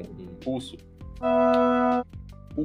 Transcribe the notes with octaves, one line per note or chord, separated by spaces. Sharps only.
B3 E5